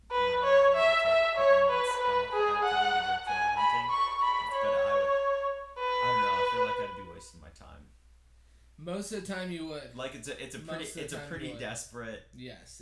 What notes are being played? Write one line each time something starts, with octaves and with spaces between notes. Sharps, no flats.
B4
C#5
E5
E5
C#5
B4
B4
G#4
F#5
G#5
B5
C#6
B5
C#5
B4